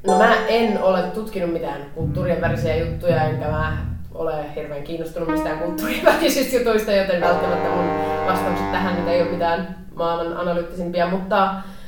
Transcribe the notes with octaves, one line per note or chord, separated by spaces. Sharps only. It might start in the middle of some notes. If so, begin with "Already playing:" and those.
A4 C5 F#5 A5
C2 F2 D3
C#2 A2 D3
A1 D#2
A2 C3 E3 C4
E1 A#1
D#4
G2 D#3